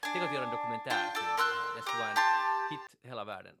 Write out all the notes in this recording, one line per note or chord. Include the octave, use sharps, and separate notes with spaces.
D4 G#5
D4 F4 G5
A4 D5
A#4 C6 E6 F#6
G4 A#5
G4 A5 C6